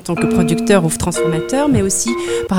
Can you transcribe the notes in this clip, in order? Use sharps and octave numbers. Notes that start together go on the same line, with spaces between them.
A#3 A4
F4 A#4 D#5
F4
A#4